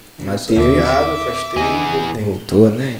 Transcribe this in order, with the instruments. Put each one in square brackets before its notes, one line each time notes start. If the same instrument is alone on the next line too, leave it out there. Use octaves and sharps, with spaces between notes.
[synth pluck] D#2 D3 [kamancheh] E5 D6
[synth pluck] D#2 D#5 [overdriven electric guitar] E3 G#4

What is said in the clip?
Mateus criado, afastei e voltei. voltou, né?